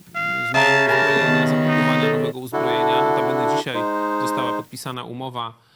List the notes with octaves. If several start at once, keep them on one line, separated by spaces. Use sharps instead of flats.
F5
C#3 E5 A5 A#5
G4 A#4 G#5 A5 B5
D#3 B3
D#4
A4
D3 D4 E4 F#4 A4
G#3 D#4 C5